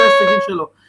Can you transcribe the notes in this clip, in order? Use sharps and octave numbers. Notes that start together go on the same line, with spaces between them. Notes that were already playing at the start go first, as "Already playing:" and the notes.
Already playing: C#5